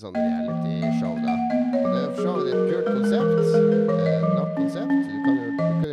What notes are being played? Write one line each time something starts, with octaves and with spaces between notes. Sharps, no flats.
A#3 D#5
E3
A#3 E5
E5
A#3
F#5
B3 D#5
C#5
F#3
B4
F#3 G#4
F#4
F#3 A#4
B4
G#3 B4
A#4
E3 A#4
G#4
G#3 A#4
B4
E3 C#5
D#5
F#3
C#4
C#4
C#4
E3 D#5